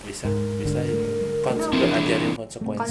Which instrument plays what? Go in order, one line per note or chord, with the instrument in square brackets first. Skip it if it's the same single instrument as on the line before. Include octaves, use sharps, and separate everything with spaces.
[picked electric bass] G#2 [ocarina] A#4
[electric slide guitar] E3 D4 E4 [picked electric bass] C4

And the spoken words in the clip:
Bisa bisa itu. Karena Kons- waktu itu ajarin konsekuensi.